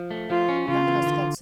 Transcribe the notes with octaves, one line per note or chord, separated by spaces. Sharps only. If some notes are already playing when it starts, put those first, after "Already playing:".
Already playing: F3
A3
F3 F4
C#4
C#3 F4
E3
D3